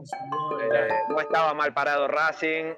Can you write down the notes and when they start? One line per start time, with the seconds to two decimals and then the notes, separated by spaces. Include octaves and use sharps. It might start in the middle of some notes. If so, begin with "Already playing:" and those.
0.13 G5
0.32 C6
0.51 A4
0.71 D5
0.90 A5
1.10 A4
1.30 A4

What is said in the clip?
es una casualidad. Eh, no estaba mal parado Racing.